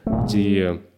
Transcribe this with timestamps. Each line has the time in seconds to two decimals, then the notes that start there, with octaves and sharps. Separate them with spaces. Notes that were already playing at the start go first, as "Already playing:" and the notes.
0.06 A3
0.12 A2
0.18 A#2
0.24 G#3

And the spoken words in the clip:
die äh,